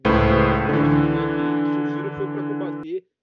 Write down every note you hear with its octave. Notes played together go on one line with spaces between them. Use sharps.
C#2 A2 G#3 A3 B4 C5
D3 E3